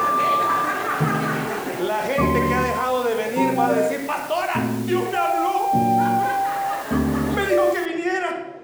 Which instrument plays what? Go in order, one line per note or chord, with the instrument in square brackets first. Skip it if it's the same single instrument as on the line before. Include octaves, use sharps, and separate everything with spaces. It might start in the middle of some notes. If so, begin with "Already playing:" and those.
Already playing: [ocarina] D6
[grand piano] C3 D#3 A3 C4 D#4
[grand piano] D#2 D3 F#3 A#3 [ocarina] C6 D6
[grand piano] C3 F#3 C4 G4 [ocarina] A#5
[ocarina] G5
D5
D#5
[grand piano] A#2 A3 C4 F#4
[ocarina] G5
[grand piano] A#2 F#3 A#3 D4
D#2 D3 A3 C4
[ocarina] D5